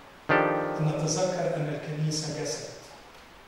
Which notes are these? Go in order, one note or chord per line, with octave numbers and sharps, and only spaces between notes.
D#3 F3 D4 G4 A4